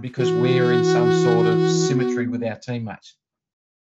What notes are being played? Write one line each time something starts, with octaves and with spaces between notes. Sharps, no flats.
E3 F#4
B3